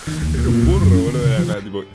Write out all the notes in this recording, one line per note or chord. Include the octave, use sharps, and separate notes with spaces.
D#3
D#2
D2
A#2
C#2
F#2
C#4
D3
C3
F3